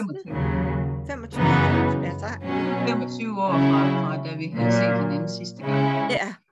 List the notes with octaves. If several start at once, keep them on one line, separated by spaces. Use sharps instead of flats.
D#2 C#3 F#3
F#2 C#3 E3 B3 D#4
B2 F#3 C#4
C#3 F#3 C#4 E4
A#2 F#3 A#3
C#3 G#3 C#4 E4